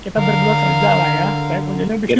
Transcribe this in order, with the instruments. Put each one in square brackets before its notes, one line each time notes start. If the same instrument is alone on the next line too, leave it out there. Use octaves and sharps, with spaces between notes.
[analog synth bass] D3 [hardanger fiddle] A#4 F5